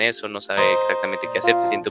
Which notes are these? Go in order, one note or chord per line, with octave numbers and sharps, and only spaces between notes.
D#4 C5
F4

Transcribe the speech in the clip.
eso, no sabe exactamente qué hacer, se siente